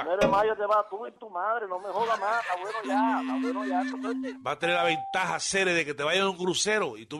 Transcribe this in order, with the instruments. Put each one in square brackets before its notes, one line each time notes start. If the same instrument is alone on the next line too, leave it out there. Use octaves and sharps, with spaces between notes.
[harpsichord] A2 F3 A#3 C#4 D#4 G#5
[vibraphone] C4
G5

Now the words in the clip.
Primero de mayo te vas tú y tu madre, no me jodas más, está bueno ya, está bueno ya. Va a tener la ventaja, Cere, de que te vaya en un crucero y tú